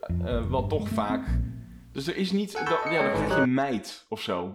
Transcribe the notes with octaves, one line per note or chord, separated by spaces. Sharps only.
F2
G#1
F1
G2
G#3
A3
C4
A#1
A4 F#5 G#5
A5 B5 C#6 E6 G6
D#5 C#7
G#3 A4 C#5 G5
G#1 G#2 B4
F#3 G4 C#5 D#5 A#5 F#6